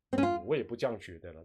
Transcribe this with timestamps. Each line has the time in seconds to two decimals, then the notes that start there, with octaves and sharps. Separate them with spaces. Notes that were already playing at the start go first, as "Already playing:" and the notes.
0.13 C4
0.18 C#4
0.23 F4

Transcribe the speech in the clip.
我也不这样觉得了。